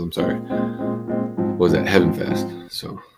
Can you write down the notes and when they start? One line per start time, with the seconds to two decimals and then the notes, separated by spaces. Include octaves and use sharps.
0.19 A#2 G#3 C4
0.50 A#2 G#3 C4
0.79 A#2 G#3 C4
1.08 A#2 G#3 C4
1.37 G#2 F3 C4
1.67 G#2 F3 C4
1.97 G#2 F3 C4
2.26 G#2 F3 C4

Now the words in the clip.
I'm sorry. Was at Heaven Fest. So